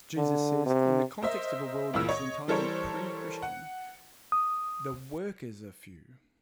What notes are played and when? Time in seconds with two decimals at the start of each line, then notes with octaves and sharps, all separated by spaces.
0.17 D3
0.66 C3
1.22 A#4 C5 D#5 E5
1.94 C#2 A#2 E3 E6
2.09 C#5 D#5
2.48 E3 G3 A4 A#4 C5 C#5
3.42 F#5
4.32 D#6